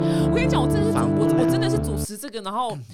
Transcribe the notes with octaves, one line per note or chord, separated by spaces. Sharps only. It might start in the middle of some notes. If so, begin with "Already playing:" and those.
Already playing: D3 F3 E4
D2
D3
G2
D3
E3
C3
D2